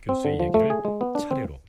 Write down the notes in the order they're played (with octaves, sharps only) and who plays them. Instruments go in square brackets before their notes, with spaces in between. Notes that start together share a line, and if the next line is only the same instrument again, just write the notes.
[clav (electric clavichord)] C4
D3
F3
A3
G#4
G#3
B3
D4
C4